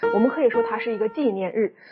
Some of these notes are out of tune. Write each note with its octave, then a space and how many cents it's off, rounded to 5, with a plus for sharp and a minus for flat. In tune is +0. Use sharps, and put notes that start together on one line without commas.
A#4 -5
A#4 -30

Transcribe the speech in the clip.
我们可以说它是一个纪念日。